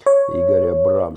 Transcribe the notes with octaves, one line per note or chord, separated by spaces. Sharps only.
C#5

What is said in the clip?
Игорь Абрам.